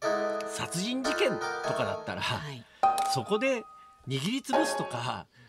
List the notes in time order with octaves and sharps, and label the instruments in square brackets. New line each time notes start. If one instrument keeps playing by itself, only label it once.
[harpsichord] G#3 B3 D#4 E4 A4 D5
D#4 F4 A4 B4 D5 G5
B3 A#4 G5 D6
D#3 A3 A4 G#5
[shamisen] G5 [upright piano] D#6
[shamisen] F#3 D#4 G#4 [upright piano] C#5 G#5